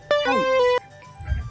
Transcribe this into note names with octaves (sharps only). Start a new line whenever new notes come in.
D5
B4
C5
B4